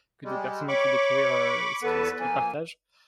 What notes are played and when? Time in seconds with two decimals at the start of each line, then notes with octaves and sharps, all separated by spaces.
0.25 G3 G#3
0.68 C#5 B5 C#6 D6
1.82 E2 B3 A4 B4
2.20 F3 A#3 G#5